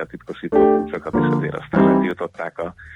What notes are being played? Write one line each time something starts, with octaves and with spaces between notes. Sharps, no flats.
A3 D4 G4
D3 F3 A#3
E3 G3 C4 D#4